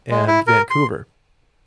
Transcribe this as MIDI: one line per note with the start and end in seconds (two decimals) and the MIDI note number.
0.11 0.24 56
0.27 0.40 64
0.47 0.62 70
0.70 0.87 84